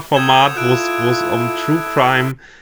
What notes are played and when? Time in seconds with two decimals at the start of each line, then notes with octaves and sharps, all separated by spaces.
0.14 A4 C5 F#5 D#6 G#6 E7
0.57 E4 F4 A4 F#6 D7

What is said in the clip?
Format, wo es, wo es um True Crime